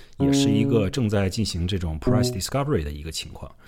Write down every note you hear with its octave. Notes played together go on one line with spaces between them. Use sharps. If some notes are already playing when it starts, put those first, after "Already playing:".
C#3
B2